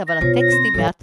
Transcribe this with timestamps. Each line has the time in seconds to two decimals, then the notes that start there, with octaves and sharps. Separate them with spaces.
0.07 A#6
0.21 B2 D3 F4 C5 C#5
0.40 A#6
0.52 C4
0.74 A1 F#3 A4 C#5 F5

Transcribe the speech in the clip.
אבל הטקסטים מעט